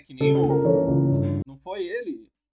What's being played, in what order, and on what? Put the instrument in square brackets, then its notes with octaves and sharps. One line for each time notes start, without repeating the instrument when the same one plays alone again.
[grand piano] C#3 A4
A4
C#2
A#4
E3 A4 C#5
C#2
G2